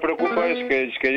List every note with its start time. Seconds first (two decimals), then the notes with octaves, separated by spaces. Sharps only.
0.19 B3
0.25 G4
0.31 A#3
0.36 A3
0.42 B3